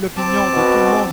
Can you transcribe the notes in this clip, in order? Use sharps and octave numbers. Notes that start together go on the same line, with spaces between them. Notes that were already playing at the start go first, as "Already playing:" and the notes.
C4 A5 D6
B2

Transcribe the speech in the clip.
l'opinion de tout le monde